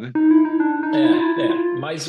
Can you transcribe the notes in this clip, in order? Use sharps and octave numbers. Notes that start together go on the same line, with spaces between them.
D#4
E4
D#4
D4
D#4
E4
F4
E4
F4